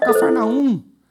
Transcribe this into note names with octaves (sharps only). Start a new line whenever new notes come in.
D#5
A4
C5
E4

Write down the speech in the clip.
Cafarnaum.